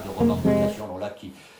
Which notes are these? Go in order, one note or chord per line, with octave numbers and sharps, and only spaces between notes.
F1 A#3
F2 C3 G#3